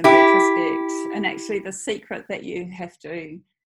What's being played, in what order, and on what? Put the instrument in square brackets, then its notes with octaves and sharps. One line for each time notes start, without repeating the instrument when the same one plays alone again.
[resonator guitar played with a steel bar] E4 G4